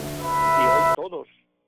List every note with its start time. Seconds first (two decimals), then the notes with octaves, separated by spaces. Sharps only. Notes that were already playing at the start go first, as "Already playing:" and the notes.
Already playing: D2 D3 A3
0.19 B4 E5